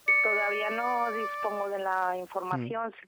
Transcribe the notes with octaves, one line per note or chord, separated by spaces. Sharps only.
D5 C#7